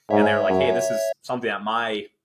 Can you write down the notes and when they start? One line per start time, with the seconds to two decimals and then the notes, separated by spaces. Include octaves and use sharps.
0.10 G#2 C#5 E5
0.49 F#2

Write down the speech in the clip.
And they're like, hey, this is something that my